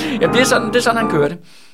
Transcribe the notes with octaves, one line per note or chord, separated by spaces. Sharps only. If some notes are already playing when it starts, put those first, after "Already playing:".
Already playing: D2 C3 G3 A#3
D2 C3 D#3 G#3 D#6
F6
D#6
D6
D#2 D3 F3 A#3 D6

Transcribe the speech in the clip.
Jamen, det er sådan, det er sådan han kører det.